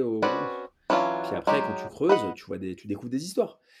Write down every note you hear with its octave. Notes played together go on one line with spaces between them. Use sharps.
C4 C#4 F#4 B4 D5
E3 F#3 C#4 D4 F4
F#3 G#3 D#4 G4
B4 D#5 F#5